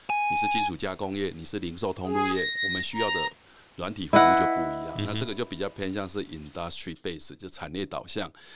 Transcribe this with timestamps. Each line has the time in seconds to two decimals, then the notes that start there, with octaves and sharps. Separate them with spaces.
0.10 G#5
2.06 G#4
2.35 A#6
2.94 A#5
4.13 E4 B4 D#5 F#5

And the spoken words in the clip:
你是金属加工业，你是零售通路业，我们需要的软体服务就不一样。那这个就比较偏向是 industry base，就产业导向。